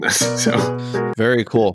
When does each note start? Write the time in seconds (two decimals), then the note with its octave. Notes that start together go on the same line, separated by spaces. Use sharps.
0.21 B2 A#4 D5
0.47 D5
0.58 B2 G#4 B4
0.94 G#3 F#4 A#4